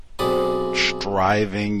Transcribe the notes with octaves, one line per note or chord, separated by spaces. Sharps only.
B1 G#3 C4 D5 B5 D#6